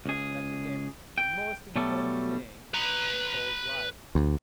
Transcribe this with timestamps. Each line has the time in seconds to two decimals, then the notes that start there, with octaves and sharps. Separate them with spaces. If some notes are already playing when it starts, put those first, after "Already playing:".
0.06 C#2 G#4
1.18 G5
1.76 B2 F#3 G3 A3 A4
2.74 B4 A#5
4.15 D2